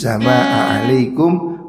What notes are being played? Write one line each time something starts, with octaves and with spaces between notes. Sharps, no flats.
C#4